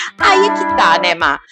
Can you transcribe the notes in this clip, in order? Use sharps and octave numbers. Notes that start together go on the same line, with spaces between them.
E4
D4
G3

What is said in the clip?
Aí que tá, né, Má?